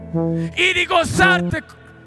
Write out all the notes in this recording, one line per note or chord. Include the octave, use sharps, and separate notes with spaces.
E3
F3